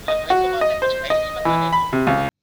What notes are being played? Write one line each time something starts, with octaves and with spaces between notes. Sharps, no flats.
D#5
F#4
D#5
C5
D#5
E3
B5
C3
C#2